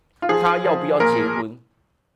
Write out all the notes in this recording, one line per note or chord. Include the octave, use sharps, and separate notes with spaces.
F4
F3 G#4
F3
A#2 A#4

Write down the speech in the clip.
他要不要结婚？